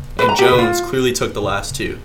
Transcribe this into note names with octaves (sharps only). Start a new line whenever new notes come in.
B4
A#5
G4
B4
F4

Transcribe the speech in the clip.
and Jones clearly took the last two.